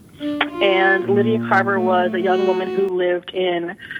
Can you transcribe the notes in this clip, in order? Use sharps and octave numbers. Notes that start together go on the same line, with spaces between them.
D4
F4
A#2
A3
F#4